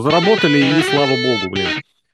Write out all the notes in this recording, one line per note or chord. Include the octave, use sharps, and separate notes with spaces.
A4
G4
B4
D#4
E4
F#4
G4
A4
G4
D#4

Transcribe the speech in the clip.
заработали, и слава богу, блин